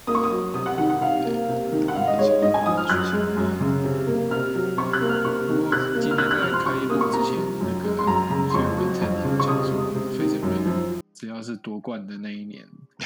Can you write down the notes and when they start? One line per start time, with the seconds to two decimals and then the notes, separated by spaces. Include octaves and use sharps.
0.07 A#3 D#6
0.15 C#6
0.24 D#6
0.30 F#3
0.54 C3 D#6
0.66 F#5
0.78 D#3 F#5
0.90 F#5
1.01 C3 F5
1.25 A#3
1.49 C3
1.72 D#3
1.88 F#5
1.95 G#2 F5
2.07 D#5
2.19 G#3 C#5
2.42 G#2 D#5
2.54 G#5
2.66 F3 D#6
2.77 F6
2.90 F#2 F#6
3.13 G#3
3.37 F#2
3.61 C#3
3.84 C3
4.07 A#3
4.30 C3 F6
4.55 F#3
4.77 C3 C#6
4.93 F#6
5.01 A#3
5.09 F6
5.25 C3 C#6
5.49 D#3
5.72 C3 F#6
5.95 A#3
6.11 F6
6.18 C3 F#6
6.31 F#6
6.42 F3 F6
6.54 C6
6.66 C3 C#6
6.89 A#3 D#6
7.01 C#6
7.13 C3 A#5
7.36 F3
7.60 F#2
7.84 G#3
7.99 C6
8.07 F#2 A#5
8.30 C#3 A#5
8.50 C6
8.54 F2 C#6
8.77 F#3
9.01 F2
9.25 C#3
9.40 C#6
9.48 C3 D#6
9.72 G#3
9.95 C3
10.19 D#3
10.43 F#2
10.66 F3